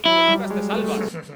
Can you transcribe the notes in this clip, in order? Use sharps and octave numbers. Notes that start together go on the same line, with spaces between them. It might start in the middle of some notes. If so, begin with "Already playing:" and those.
F#3 E4
G3
G#3
A3